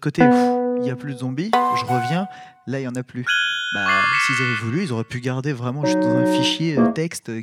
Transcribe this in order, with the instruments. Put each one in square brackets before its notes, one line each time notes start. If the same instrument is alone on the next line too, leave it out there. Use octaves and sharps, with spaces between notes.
[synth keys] B3
[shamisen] B3 [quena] C6
[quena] F#5
[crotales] F6 F#6 G#6 D#7 F#7 G7
C#6 D6 A6 C7 F#7
B6 C#7 E7
[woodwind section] F#3 D#4
E2 G#2 A3 A#3